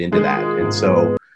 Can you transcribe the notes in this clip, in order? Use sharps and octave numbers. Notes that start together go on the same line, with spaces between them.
D#3 G#3
F4
G#2
B3